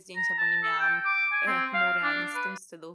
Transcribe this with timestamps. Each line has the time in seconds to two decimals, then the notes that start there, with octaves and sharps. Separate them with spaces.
0.16 A#5
0.38 A5
0.63 A4
0.79 G5
1.05 D6
1.32 G#5
1.47 C4
1.74 F5
2.02 D4
2.35 B4